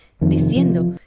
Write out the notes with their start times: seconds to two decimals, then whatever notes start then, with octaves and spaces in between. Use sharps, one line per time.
0.21 F2 D#3
0.39 C3
0.56 C3 F3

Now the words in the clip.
diciendo